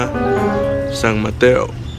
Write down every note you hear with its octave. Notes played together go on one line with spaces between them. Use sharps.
D4
B3
G4
G#3
C#4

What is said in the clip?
San Mateo.